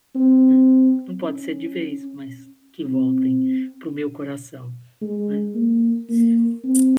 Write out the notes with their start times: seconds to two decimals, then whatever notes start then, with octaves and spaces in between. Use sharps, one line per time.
0.15 C4
1.23 C#4
2.85 C4
5.01 G#3
5.55 A#3
6.09 A#3
6.64 C4